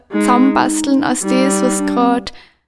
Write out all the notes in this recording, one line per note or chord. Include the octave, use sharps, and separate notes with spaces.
G#3 D#4
G3 D#4
D4
C4